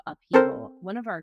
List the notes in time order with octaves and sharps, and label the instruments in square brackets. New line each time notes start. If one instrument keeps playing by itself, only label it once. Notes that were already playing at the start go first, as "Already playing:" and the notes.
[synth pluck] C4 A4 A#4 C5